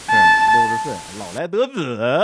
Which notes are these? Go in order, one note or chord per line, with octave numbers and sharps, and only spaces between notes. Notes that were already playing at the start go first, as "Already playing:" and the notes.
A5